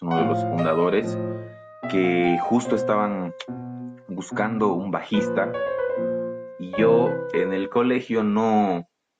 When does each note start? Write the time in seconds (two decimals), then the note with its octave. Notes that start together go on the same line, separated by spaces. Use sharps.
0.11 F#5
0.17 A2 F3 F5
0.59 D#5
1.00 A2 F3
1.82 B2 E5
2.04 F5
2.24 G5
2.44 D#5
2.65 B2 C5
3.48 B2
4.31 B2
5.13 A#2 F3 B4
5.54 C#5
5.66 C5
5.78 B4
5.89 C5
5.96 A#2 F3
6.73 C#5
6.78 C3 E3 C5
7.06 B4
7.34 B4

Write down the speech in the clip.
uno de los fundadores, que justo estaban buscando un bajista y yo en el colegio no,